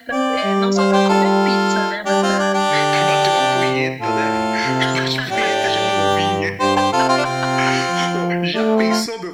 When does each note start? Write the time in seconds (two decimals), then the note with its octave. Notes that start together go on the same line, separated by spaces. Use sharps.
0.11 C4 D5 G5
0.44 G3
0.76 C5 F5
0.92 G4 C5
1.09 F4 A4
1.24 F4 A4
2.05 G3 D4 G4
2.22 C4 F4
2.39 D4
2.54 D4 G4
2.71 D3
3.36 C3
4.00 A2 F4 A4
4.65 C3
5.30 A2 D4 G4
5.95 G2
6.59 G2 G4 C5
6.76 G4 C5
6.91 C3 F4 A4
7.08 C4 F4
7.17 D4
7.24 C3 C4 F4
7.90 F3
8.54 A3 D4
8.75 C4
8.90 F4